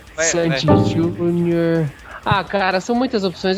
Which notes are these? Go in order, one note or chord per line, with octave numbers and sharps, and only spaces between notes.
A#1 G#2 G3 D4 D5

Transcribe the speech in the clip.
Sandy Jr. Ah, cara, são muitas opções.